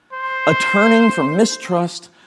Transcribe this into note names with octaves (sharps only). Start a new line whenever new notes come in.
C5